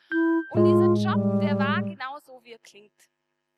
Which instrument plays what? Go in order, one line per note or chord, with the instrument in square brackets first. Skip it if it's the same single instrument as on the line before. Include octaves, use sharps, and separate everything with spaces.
[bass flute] E4 [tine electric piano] G6
[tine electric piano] A2 G#3 [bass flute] F4
[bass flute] G3